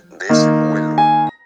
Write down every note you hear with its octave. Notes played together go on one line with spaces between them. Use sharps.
D#3 A#3 D#4
G#5